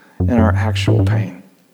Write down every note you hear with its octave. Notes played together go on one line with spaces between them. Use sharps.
F#2
F#2
G2
A2
G2
A2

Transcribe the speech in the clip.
in our actual pain,